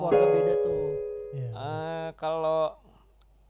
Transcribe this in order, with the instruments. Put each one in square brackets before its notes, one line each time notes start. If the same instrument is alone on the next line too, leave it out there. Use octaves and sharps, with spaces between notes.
[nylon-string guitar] G#4 B4 C#5 D5 F5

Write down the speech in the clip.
keluarga beda tuh. Iya. Eh, kalau